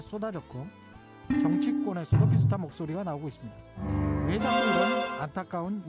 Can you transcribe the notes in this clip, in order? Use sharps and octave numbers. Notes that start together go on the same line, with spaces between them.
C4 D4
A2 C3 D#3 E3
D2 G2
A3 B3 G4 C5 F5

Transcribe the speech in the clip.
쏟아졌고 정치권에서도 비슷한 목소리가 나오고 있습니다. 왜 자꾸 이런 안타까운